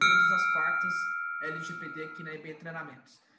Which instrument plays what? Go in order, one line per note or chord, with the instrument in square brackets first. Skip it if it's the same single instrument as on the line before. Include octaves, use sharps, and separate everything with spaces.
[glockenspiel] E6 F6 C#7 D7